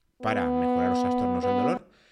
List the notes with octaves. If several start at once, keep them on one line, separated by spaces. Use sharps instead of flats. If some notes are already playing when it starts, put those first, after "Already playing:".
B3
B3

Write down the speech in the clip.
para mejorar los trastornos del dolor